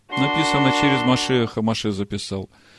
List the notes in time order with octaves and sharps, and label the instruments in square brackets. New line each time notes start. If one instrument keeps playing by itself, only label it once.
[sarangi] D4 [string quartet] F#4 A#4 [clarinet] C6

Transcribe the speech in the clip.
написано через Машеха, Маше записал.